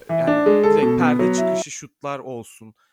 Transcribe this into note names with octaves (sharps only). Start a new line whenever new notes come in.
E3
D4
G#3
A4
B2
B3
F#3
E4